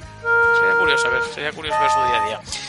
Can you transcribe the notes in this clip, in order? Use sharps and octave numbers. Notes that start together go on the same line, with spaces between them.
A#4
D#5 A5